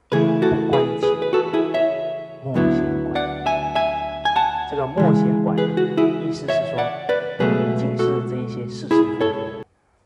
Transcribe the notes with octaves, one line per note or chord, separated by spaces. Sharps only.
C#3 E3 A3 E4 G#4 B4
F#4 A4
G#4 B4
G#4 B4
B4
F#4 A4
E4 G#4
C#5 E5
D2 D3 F#3 B3 E4
D5 F#5
E5 G#5
E5 G#5
G#5
F#5 A5
C#3 E3 G#3
G#4 B4
F#4
E4 G#4
C#5 E5
D5 F#5
B4 D5
C#2 B2 F#3 A3 G#4 B4
F#4 A4
E4 G#4
A4 C#5